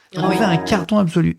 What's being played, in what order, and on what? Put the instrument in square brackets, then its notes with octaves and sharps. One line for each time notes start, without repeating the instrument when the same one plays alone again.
[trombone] F#2 [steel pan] D#4 E4 G#5 [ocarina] F#5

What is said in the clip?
Ah on oui. fait un carton absolu.